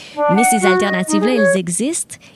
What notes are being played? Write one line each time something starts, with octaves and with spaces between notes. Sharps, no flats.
D4
F#5
F#4
D#5
D#4
G#4
C#5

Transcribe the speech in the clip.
Mais ces alternatives-là, elles existent